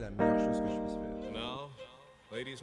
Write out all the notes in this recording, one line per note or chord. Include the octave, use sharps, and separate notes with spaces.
G3 A#3 D#4